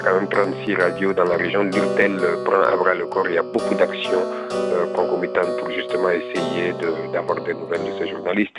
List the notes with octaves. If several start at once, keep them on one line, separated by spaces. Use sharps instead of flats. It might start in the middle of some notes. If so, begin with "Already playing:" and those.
Already playing: C2 A3
C3
E3
C2
B2 G3 B3
B2
B1
B1
B2 G3
B2 A3
B1 G3 B3
B1
B2
B2
C2 A3 C4
C2
A1
G2